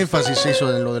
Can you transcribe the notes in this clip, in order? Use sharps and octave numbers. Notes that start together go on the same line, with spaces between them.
B4
F#5
C#5
C5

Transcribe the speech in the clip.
énfasis hizo en lo de